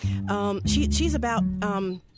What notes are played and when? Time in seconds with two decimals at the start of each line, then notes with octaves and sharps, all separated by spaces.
0.03 G2
0.65 D2 G#3
1.37 F#3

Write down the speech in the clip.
um, she, she's about um,